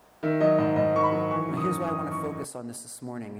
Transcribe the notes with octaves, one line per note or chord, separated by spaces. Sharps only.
D#3 E5
F#3 D#5
G#2 D#5
G#2 D#5
D#3 C#6
B5
F#3
E3 C#6
F#2
D#6
F#2
E3 D#6
E3
C#6